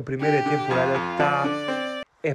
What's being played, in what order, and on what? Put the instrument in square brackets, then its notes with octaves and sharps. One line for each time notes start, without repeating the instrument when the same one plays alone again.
[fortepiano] D3 [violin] G4
[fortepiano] D3
[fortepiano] F2 [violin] F4
[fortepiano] F2
[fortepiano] F3 [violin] D5
[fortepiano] D3
C4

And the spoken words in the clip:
a primeira temporada está. É